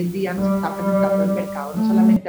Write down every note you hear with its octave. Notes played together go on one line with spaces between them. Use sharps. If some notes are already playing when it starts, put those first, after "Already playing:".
G3
A3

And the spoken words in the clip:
en día nos está presentando el mercado, no solamente